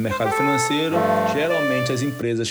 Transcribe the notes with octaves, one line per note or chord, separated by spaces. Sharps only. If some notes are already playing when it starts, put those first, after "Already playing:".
C5
G4
A4
G2 F3 A3
D5